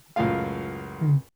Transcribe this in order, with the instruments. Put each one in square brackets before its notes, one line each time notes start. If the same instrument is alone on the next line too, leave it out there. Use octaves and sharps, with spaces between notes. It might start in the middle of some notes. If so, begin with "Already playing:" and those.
[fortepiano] C#2 F#2 A2 F4 F5